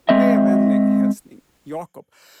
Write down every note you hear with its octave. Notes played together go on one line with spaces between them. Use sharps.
G#3 C4 D#5 E5